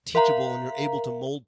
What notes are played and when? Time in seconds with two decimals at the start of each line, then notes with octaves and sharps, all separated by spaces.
0.15 A#4 E5 F5 A#5